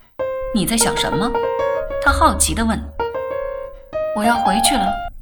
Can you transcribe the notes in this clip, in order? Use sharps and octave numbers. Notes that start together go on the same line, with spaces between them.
C5
A#4
A#4
A#4
A#4
C5
C#5
D#5
C#5
A#4
C5
C#5
D#5
F5
G5
G#5
G5
F5
G5
F5